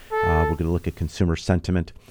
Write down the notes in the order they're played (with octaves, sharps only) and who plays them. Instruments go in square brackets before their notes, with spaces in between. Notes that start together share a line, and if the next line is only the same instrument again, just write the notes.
[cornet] A4